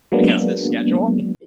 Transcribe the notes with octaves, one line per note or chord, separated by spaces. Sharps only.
F#3 G#3 A#3 B3 D4